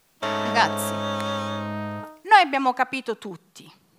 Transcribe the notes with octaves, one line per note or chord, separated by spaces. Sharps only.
G#2 A3 C#4 D#4